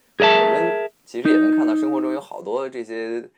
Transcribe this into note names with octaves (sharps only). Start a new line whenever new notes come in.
G#4 A#4 D#5 E5 A5
D#4